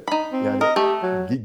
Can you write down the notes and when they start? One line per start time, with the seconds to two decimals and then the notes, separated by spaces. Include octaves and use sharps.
0.08 D#4 B5
0.32 C4
0.61 A#4 D#5
0.76 A3 G4
1.02 F#3